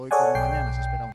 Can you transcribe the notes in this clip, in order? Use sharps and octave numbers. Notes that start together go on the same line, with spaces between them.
G#4 A4 C#5 D5 F#5 G#5
B1 G5 C7